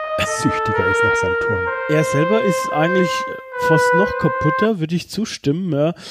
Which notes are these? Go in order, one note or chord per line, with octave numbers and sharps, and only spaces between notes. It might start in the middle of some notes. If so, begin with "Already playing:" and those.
Already playing: D#5
A4
A#4
A#4
C5
C5
B4
C5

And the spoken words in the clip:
süchtiger ist nach seinem Turm. Er selber ist eigentlich fast noch kaputter, würde ich zustimmen, ja,